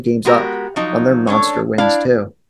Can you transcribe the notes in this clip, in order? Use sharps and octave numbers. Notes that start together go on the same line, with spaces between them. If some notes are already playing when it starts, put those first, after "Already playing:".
G#3 B3 F#4 G4 A#4
F3 F#3 D#4
C#4 D4 A4 C#5
D4 E4 D5 F5